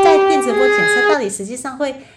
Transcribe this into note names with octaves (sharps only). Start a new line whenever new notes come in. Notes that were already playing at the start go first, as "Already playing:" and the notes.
Already playing: G4
G#4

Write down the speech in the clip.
在电磁波检测到底实际上会